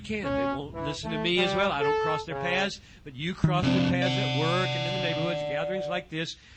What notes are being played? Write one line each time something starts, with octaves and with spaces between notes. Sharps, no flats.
C#4
E3
A3
G3
A4
C#3
D#3
F2 C3 C4 D4
D5 F#5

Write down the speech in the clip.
can. They won't listen to me as well. I don't cross their paths, but you cross their paths at work and in the neighborhoods, gatherings like this,